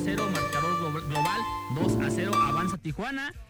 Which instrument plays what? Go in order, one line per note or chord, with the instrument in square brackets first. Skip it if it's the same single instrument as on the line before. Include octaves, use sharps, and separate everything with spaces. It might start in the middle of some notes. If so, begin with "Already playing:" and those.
Already playing: [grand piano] G2 D3 F3
[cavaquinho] D5
D5
D5
A5
C6
[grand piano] A2 G3 D4 F4
[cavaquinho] D6